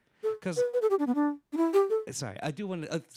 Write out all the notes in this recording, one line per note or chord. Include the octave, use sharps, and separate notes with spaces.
A4
B4
B4
A4
G4
D4
B3
D4
D4
E4
G4
A4